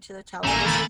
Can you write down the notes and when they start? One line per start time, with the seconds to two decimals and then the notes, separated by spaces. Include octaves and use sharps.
0.45 G#1 A2 A3 A#3 C#4 G#5 A#5
0.66 D1 D3 E3 B5 A6